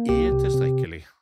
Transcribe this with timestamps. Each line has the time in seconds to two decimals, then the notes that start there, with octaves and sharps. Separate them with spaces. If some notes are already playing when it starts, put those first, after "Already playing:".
Already playing: A#3
0.09 C2 G4
0.32 C3
0.54 C3